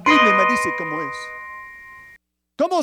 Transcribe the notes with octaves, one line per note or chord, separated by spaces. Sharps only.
B4 D#5 C6 A#6 C7 D7